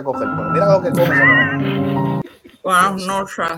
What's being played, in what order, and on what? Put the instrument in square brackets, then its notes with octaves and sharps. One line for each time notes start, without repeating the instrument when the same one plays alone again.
[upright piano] C4 E6
F6
E3
E6
E3 E6
E3
C#3
C#3
C#3 C6
C#3
G3
C#3
E3 A#5